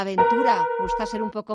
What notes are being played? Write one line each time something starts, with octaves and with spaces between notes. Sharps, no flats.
A#4 B4 A#5